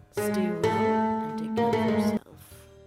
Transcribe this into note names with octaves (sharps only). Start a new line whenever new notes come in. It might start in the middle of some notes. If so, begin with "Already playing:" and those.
G#3
A3
A#3
A3
G#3